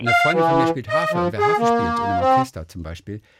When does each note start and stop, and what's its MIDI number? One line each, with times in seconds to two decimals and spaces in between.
0.07 0.32 77
0.33 0.70 52
0.89 1.11 75
1.12 1.28 53
1.38 1.57 68
1.58 2.19 58
2.20 2.42 60